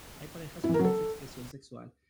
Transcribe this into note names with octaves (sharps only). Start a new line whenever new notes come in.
E4
E3
A#4
F#3
A4